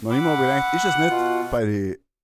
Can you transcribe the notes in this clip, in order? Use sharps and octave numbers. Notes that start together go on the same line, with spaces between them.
F#5 B5 D6 E6
B2 F4